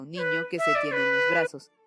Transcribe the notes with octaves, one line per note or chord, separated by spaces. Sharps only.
C#5
B4
E5
D5
B4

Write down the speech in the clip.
un niño que se tiene en los brazos.